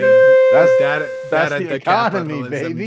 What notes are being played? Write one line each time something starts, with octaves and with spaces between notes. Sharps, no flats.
C5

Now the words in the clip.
yeah. That's- data, that's data the economy, baby.